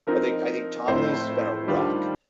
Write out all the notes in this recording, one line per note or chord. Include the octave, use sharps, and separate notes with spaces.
F3 C4 D#4 A#4
A2 F3 C4 C5
D#3 G3 D4 F4